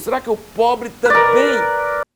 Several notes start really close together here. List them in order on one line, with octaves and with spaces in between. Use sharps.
B4 D5 A#4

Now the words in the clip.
será que o pobre também